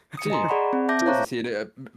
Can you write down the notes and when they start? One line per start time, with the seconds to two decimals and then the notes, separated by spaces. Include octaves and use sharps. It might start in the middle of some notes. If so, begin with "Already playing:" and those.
0.17 D#6 C#7
0.30 D#5 G#5 A#5 C6
0.49 G#4 D5 F#5 B5 C#6
0.73 C4
0.89 E5 A5 D6 G6 A#6
1.05 C5 C#5 F5 A#5 C#6 F#6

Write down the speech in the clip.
Sí, es decir, eh,